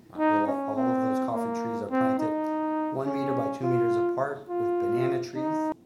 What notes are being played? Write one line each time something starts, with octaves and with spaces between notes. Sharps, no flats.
D#4
C#4
C4
A#3
C4
D#4
C#4
F4
F4
D#4